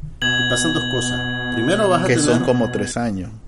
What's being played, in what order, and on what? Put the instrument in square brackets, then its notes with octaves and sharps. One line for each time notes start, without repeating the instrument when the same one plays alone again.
[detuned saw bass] B2 [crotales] G#6 F#7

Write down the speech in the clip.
Y pasan dos cosas. Primero vas a Que tener... son como tres años.